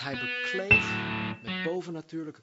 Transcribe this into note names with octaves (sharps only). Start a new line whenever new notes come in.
B3
A2 F#3 E7
F#3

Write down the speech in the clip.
hij bekleed met bovennatuurlijke